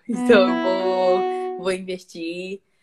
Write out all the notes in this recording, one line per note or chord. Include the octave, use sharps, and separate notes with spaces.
B3
E4
F#4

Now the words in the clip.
Então eu vou, vou investir,